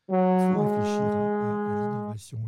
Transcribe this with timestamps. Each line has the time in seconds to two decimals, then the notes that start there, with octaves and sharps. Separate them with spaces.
0.09 F#3
0.55 G#3